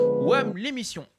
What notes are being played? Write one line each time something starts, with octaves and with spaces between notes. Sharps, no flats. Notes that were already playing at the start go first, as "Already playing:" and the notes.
Already playing: D3 F3 G#3 B3 B4